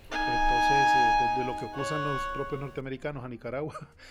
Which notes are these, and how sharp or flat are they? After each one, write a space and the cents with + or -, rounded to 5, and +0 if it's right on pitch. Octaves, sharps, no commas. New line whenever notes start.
D#4 +0 G#5 +0
C#5 +0 F#5 +0